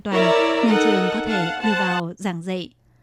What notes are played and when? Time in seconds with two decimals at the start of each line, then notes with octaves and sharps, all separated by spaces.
0.10 E4 A#4 C#5 D5 E5 A#5
0.66 D#4 A4 A#4 D#5 F#5
1.27 F5 F#5 A5
1.60 C5 F#5 A5